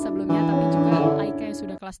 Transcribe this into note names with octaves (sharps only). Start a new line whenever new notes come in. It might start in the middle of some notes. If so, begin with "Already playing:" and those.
Already playing: D4 E4 F#4
E3 D4
C#4
D4
E3
D3 E4